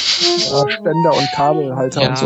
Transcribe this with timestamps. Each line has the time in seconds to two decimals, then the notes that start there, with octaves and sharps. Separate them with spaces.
0.20 F4
0.35 A3
0.48 G#4
0.64 A3
0.76 G#3
0.93 A#5
1.16 F#5
1.34 A5
1.45 F#4
1.63 E3
1.76 C5
1.90 F3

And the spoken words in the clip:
Ja, Ständer und Kabelhalter ja, und so.